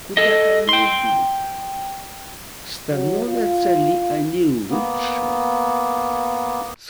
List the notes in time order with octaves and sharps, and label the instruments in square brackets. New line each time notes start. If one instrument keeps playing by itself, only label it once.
[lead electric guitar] A4 D#5
G5 C6
[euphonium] F#3
F4
[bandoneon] A#3 B3